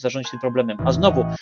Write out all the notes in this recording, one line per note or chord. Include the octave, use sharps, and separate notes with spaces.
G#5 C6 F#6 G6
A1 E2 E3
D#5 F#5 G5 C#6 D#6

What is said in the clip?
zarządzić tym problemem. A znowu,